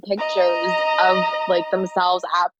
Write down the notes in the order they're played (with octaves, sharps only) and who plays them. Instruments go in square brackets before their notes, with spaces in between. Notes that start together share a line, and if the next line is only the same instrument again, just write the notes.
[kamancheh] D#5 A#5